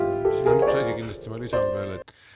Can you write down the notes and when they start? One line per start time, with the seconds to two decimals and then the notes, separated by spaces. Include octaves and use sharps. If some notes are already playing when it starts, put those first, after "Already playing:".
Already playing: E4 F4 G4
0.25 G4 A4
0.46 G#4 A#4
0.62 C#5
0.67 C5 D5
1.53 C5 D5